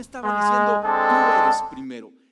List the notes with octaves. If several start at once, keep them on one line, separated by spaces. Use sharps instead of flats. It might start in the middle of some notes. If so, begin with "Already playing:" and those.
G#3
G#3 C4 D4 A4